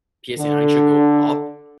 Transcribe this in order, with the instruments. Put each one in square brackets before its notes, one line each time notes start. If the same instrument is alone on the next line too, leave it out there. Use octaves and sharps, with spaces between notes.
[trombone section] D3